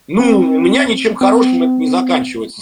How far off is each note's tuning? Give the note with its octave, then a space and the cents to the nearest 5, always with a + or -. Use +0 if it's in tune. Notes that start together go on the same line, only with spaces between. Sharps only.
C4 +10
C4 -40